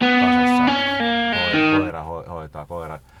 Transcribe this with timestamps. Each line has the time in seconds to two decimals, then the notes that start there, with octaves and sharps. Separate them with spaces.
0.02 B3
0.67 C#4
1.00 A#3
1.33 G#3
1.54 D#3